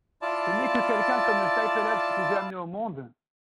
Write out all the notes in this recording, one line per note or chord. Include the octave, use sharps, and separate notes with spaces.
E4 F4 D5 A5